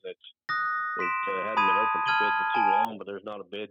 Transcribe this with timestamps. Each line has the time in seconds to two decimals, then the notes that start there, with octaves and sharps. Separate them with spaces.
0.49 D#6 F#6 A#6
0.99 C6 B6 D7 E7
1.57 A5 B5 D#6 G#6 D#7
2.06 A5 F6 G#6 D#7 F#7 G7
2.54 G#5 A5 D7